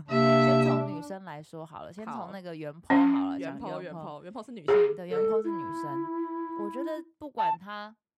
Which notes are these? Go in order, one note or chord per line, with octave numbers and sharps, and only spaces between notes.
C3 A#3 D4 E5
C#4
G#4
A4
E4
A5